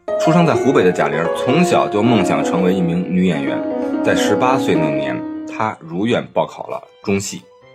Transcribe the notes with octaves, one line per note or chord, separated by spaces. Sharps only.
D#5
F5
G#4
F#4
G#4
B4
C#5
B4
F4
F4
D#4
C#4
C#4
B3
C#4
D#4
B3
C#4
D#4
C#4
B3
C#4
D#4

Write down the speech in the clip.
出生在湖北的贾玲，从小就梦想成为一名女演员。在十八岁那年，他如愿报考了中戏，